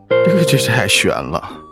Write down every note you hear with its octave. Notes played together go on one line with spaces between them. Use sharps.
A#2 A#4 C5
C2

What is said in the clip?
这个这太悬了。